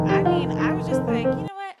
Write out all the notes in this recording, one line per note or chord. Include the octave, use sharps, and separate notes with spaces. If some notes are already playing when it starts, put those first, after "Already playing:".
Already playing: F1 D#2 D#3
G4
F4
D#4
C4
A#3
C4